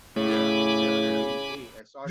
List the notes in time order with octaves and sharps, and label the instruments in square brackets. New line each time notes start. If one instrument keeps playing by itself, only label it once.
[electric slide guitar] A2 [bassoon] C#3 [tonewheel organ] G#5 B5 D6